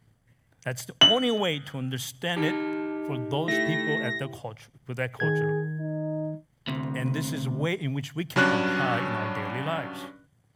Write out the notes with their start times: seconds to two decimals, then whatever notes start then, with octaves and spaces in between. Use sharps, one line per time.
1.01 F#7
2.37 D#4 G4 D#5 A5
3.48 A3 E4 G4 A#6
5.20 D#3 G#4 G#6
5.78 D#4
6.67 D2 C3
8.36 G2 F#3 C#4 D4 F#6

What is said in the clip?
That's the only way to understand it for those people at the culture, with that culture. And this is a way in which we can apply in our daily lives.